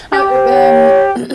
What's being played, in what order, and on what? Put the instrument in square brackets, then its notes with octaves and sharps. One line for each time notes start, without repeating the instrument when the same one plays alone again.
[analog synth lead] G4
[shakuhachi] C5
C#5